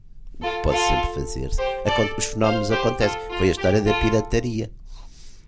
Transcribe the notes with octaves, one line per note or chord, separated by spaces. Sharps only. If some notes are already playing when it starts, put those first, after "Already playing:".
F4 A4
F4 A4
G4 C5
A4 D5
C5 F5
G4 C5
F4 A4
F4
G4
F4 A4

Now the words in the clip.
o que pode sempre fazer-se. Os fenómenos acontecem. Foi a história da pirataria.